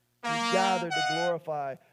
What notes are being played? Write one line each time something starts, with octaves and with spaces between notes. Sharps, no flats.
A#3
D#5 F5 F#5